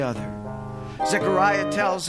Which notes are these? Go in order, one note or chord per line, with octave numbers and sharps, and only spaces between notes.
G#2
C3
D#4 G4 C5 G5
D2 G2 D3 D#5
C4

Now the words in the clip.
other. Zechariah tells